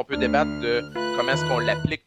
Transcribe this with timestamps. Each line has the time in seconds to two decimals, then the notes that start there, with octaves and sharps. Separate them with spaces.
0.13 D2 D4 F6
0.95 A3 F4 B4 F#6 A6 B6
1.31 E2 D#3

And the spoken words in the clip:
on peut débattre de comment est-ce qu'on l'applique,